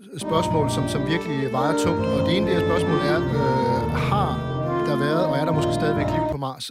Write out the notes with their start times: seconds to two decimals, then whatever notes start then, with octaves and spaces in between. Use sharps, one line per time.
0.21 G3 D#4
0.36 A#1
0.50 A#1
0.65 A#2 G4
0.81 A#1
0.95 G3
1.09 G4 A4
1.25 A3
1.39 A3
1.54 D4 A#4
1.68 G4
1.84 A2
1.98 A1 C5
2.12 A1
2.28 F3
2.42 A1 A4
2.58 A1
2.71 A1
2.86 F3 G4
3.01 F3
3.17 C2
3.31 A#2 A#4
3.46 A#3
3.61 A#2
3.75 D#2 A4
3.90 F1
4.04 D#2
4.19 A3 G4
4.35 F1
4.49 D#3
4.63 C4 F4
4.79 A3
4.93 C4
5.08 D#3 D#4
5.23 C4
5.38 D#3
5.52 A#1 F4
5.67 G3
5.82 G3
5.96 A#1 D#4